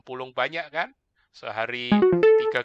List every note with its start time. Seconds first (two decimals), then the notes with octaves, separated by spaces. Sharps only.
1.92 G#3
2.02 F#4
2.12 F3
2.23 A4